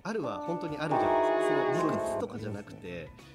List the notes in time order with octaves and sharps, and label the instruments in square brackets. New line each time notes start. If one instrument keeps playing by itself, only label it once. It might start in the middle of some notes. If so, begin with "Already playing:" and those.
[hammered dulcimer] D4
[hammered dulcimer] D#3 E3 A#5 [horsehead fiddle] F#4 G#4
[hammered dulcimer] A3 C5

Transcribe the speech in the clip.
あるは本当にあるじゃないですか。その理屈とかじゃなくて、